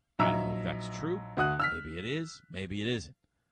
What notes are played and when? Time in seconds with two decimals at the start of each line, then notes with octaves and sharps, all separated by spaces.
0.19 A#1 F#3 D#4 E5 A#5 E6
1.37 D2 F#4 D#6 F#6
1.60 E6 F6 B6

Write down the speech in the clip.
I don't know if that's true. Maybe it is. Maybe it isn't.